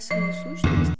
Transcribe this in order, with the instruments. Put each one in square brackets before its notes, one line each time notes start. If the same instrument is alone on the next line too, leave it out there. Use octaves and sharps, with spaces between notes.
[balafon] F3 D#5
[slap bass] E2 G2 D3